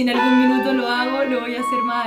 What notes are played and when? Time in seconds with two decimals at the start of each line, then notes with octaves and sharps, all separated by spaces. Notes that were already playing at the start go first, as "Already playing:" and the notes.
0.13 B4 A5
0.50 G4
0.98 D#4
1.58 C#6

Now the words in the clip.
en algún minuto lo hago, lo voy a hacer más